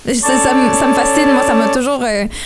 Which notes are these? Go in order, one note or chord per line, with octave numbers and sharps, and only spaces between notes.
C#4 A4 C#5 D5 A5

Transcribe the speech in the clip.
Ça, me fascine, moi, ça m'a toujours euh,